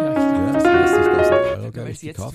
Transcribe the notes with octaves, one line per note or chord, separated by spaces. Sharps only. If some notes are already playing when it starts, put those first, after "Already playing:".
Already playing: D#4
C#4
D#4
F4
F#4
F#4
G#4
F#4
D#5
C#5